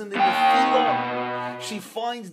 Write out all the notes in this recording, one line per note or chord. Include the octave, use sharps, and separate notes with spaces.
D#2 G5
B2